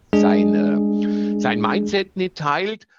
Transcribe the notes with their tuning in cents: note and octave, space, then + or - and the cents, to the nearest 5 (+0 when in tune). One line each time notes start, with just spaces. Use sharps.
G#3 +0 D4 +0 G#4 +0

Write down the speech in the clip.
sein, äh, sein Mindset nicht teilt.